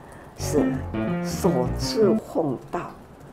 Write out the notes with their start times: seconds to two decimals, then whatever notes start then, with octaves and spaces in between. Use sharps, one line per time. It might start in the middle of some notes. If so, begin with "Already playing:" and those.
0.40 F#1
0.58 C4
0.73 F1
0.94 A2
1.07 F3
1.31 D#2
1.44 F3
1.66 A#1
1.82 C3
2.02 A3